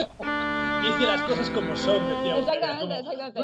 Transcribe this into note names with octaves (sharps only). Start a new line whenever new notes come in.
D2 D3 D4
D2 C3 E3
C4